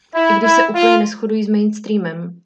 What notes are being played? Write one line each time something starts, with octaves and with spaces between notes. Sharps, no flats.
E4
E4
F4